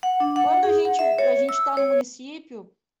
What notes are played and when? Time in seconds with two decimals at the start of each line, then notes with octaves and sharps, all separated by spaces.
0.03 F#5
0.20 D4
0.36 F#5
0.63 G#4
0.85 F#5
0.99 E5
1.19 C#5
1.49 E6
1.77 C#5